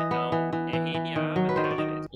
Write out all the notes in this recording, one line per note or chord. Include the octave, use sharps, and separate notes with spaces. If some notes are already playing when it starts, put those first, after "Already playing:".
Already playing: E3 D#5
B3
E3
E3
E3
E3
D#3
F#3
B4
D#3 C5
C#5
D5
D#3 D#5